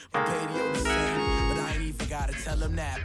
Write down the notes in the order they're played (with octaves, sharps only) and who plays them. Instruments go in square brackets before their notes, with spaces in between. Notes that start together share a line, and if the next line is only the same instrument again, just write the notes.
[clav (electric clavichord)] D#3 G#3 A#3 [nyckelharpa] A4
[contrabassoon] G#1 [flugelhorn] B4 [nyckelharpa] C5
[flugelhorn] G#4 [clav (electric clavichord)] A#4 F#5 [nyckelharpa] E5 G#5
[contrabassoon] C#2 [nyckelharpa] A#5 C#6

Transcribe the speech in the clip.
My patio the same, but I ain't even gotta tell them that.